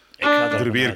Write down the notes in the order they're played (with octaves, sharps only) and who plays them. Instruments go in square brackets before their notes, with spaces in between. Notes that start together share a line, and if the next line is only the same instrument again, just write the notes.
[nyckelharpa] D4